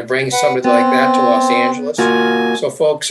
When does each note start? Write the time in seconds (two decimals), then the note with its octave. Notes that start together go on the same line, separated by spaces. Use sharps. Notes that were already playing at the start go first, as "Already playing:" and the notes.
0.33 B4 F#5
0.64 B3 C4
1.98 A#3 F4 F#4 G#5